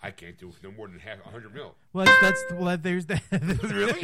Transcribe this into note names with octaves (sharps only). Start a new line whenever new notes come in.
C5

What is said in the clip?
I can't do no more than half a hundred mil. Well, that's that's the, well, there's that.